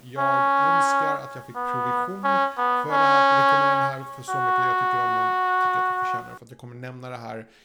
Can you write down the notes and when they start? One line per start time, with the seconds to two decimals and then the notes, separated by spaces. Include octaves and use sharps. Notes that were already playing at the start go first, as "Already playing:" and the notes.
0.19 C#4
1.56 B3
2.24 C#4
2.58 B3
2.92 C#4
4.30 F#4